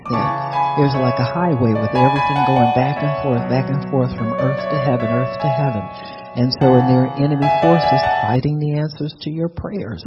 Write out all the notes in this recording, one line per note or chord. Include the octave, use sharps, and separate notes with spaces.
D6
C#3 E3 A5 C#6
G#5 B5
C#5 E5
D5
G#5 B5
G#5 B5
F#5 A5
D5 F#5
C#5 E5
B2 F#3
C#5
D5
C#5 E5
D5
C#5 E5
E5 G#5
C#3 E3 F#5 A5
E5 G#5
D5 F#5
E5 G#5
F#5 A5